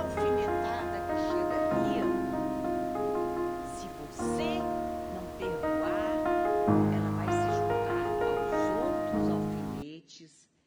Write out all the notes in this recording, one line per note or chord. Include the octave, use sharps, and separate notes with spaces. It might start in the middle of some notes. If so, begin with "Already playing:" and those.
Already playing: F2 D#3 G#3 A#4 C5 D#5
G#4
F4
F4
D#4
F4
D#4
C2 C3 G#3 C4 F4
F4
D#4
F4
G#4
F4
F4
D#2 D#3 A#3 F4
D#4
F4
A#4
D#4
F4
D#4
F4
G#4
G#1 G#2 D#3
F4
G#4
A#4
F4
G#4
A#4
G#4
D#4
F4
G#2 D#3 G#3